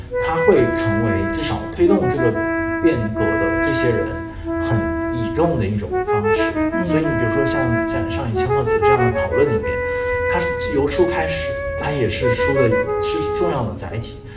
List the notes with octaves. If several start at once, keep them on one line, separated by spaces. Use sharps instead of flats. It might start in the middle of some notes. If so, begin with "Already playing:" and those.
B4
B4
E4
D#4
F#4
E4
E4
E4
E4
F#4
G#4
A4
E4
D#4
E4
D#4
E4
F#4
G#4
A4
G#4
F#4
C#5
B4
A4
B4
C#5
B4
B4
C#5
B4
G#4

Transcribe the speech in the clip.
它会成为至少推动这个变革的这些人很倚重的一种方式。所以你比如说像在上野千鹤子这样的讨论里面，它是由书开始，它也是书的是重要的载体。